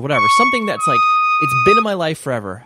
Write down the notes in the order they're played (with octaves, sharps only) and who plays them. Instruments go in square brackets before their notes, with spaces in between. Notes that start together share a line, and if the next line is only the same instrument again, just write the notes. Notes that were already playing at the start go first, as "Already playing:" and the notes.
[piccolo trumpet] C#6
D#6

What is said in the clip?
whatever, something that's like it's been in my life forever.